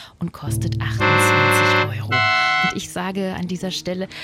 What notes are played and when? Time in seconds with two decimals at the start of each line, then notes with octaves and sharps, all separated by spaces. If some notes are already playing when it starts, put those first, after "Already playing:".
0.47 D2 A2 C3
1.00 G#2 F#3 D4 C5
2.11 E5 F#5 C6